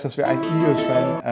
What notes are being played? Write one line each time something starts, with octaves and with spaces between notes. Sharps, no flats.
C#5
E4 D#5
E5
A3 D#5
E5
E4 D#5
A4
E3 C#5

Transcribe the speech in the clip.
dass wir einen Eagles-Fan äh,